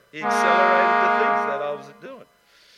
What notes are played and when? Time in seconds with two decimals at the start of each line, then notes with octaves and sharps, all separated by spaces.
0.22 G#3 A#3